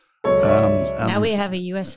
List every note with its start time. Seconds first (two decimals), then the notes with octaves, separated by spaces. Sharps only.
0.24 C#2 B2 F#3 A4 C#5
0.41 D5
0.48 C#5 E5